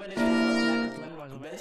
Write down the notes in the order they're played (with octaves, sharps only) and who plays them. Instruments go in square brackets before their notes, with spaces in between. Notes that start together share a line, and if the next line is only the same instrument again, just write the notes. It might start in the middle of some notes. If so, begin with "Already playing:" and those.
[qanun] C3 D4 B4 [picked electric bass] A#3 [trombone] E4 [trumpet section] A#4